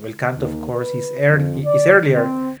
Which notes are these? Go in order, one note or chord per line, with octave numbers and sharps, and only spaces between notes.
D#2
B4
F2
D5
C4